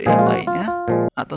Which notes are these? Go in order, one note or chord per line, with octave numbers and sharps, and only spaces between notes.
A#2 F3 G#3 G#4
F4
F#4
F4
F4
A#2 F3 G#3